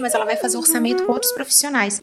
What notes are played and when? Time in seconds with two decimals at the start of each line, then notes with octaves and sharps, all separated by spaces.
0.09 D#5
0.24 D#5
0.41 F#4
0.56 E4
0.67 E4
0.77 D#4
0.88 F#4
1.04 G#4
1.20 B4